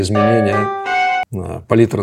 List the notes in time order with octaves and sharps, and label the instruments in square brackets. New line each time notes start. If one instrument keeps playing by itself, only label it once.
[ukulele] C#5 D5 F#5
G4
[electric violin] C5 F#5